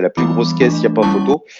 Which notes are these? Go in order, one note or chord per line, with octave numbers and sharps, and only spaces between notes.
E3 G3 B3 E4 B5 D6
E3 A3 D4
G3 C#4 E4 A5 C#6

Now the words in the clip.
la plus grosse caisse, il n'y a pas photo.